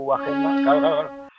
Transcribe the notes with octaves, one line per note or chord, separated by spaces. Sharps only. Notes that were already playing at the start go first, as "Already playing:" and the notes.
C#4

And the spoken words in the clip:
agenda. Claro, claro, claro.